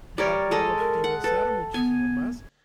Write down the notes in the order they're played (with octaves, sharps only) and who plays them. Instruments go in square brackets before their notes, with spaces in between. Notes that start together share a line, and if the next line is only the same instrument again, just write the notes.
[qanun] G3 A#4 C#5 [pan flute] D5
[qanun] G#3 A4 D#5
[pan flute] A#4
[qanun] F#5
[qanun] A4 [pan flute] B4
[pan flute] B3 [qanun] G#5